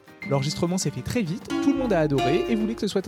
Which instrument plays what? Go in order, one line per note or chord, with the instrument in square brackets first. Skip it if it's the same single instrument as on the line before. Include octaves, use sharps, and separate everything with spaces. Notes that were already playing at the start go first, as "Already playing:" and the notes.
[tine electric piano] G3 C7
[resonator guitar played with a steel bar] C#4 [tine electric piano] E4 G5
[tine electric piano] G1 D#4 G#5
[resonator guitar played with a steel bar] F4 D5